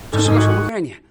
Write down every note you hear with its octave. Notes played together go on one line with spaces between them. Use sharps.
G#2 A4
G#2 G#4
F#4
F#4